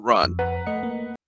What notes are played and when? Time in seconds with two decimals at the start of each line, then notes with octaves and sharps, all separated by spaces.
0.23 F2
0.39 B4 F#5 A#5
0.66 A3 D#5 C#7
0.83 A#3